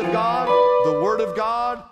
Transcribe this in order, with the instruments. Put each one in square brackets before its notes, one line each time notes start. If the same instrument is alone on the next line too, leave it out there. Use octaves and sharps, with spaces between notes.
[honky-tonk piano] E3 F3 [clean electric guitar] F4
[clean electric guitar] B4 [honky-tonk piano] D5 B5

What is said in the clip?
of God, the Word of God,